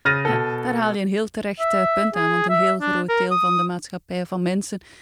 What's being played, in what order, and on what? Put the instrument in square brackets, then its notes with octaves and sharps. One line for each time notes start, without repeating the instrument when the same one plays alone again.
[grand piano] C#3 F6 A6 A#6 D#7
B2 A4
[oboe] E5
G#4
E5
D4
A#4
D#6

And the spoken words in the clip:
ja, daar haal je een heel terecht uh, punt aan. Want een heel groot deel van de maatschappij, van mensen,